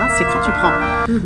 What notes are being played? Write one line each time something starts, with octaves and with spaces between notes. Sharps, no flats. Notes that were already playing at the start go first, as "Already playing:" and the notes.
Already playing: E5
A#3
F4
D4
A#3 E5
A#3 G5